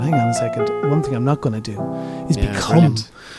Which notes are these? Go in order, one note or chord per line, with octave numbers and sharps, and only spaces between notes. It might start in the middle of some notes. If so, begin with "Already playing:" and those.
Already playing: A#2 F3
F5
E5
G#4
G#4
G4
G#4
C3 E3 G3
F5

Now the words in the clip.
hang on a second, one thing I'm not going to do is Yeah, become brilliant.